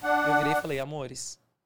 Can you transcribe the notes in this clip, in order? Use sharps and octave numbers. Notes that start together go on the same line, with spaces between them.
D4 F#5